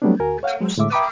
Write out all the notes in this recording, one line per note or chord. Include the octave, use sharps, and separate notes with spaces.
F#3 G3 A3 B3 C4 D4
D2 F#4 A#4 G#5
C#5 F5 F#5
F#3 G#3
A2 D3 G#3 E5 D6
E5 G5 A#5 B5 D6 D#6